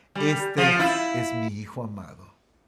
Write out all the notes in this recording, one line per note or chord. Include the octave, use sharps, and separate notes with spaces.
G3
F3
E4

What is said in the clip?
este es mi Hijo amado,